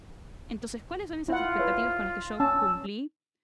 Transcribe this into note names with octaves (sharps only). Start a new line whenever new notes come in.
E4 F4 F#5
B4 C#5 E5
C#4 A5 E6